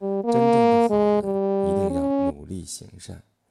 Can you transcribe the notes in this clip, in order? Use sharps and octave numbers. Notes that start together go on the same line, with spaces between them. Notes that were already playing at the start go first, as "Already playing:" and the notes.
Already playing: G3
A#3
G#3
G3
C#4